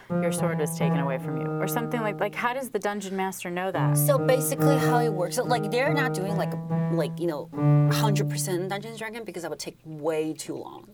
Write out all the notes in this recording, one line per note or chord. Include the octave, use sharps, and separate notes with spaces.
F3
E3
E3
D#3
D3
D#3
D#3
D#3
D#3
E3
E3
D3